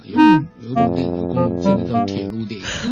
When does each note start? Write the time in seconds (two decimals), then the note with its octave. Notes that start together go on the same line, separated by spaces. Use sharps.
0.17 D#4
0.76 F2 A#3
1.35 F2 F3
1.65 G3
1.94 G2 A#3